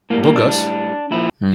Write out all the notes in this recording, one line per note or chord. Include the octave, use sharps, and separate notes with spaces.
A2 G3 A#3
A#3
D4
D4
A#2 F3 E4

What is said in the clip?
beau gosse. Mm.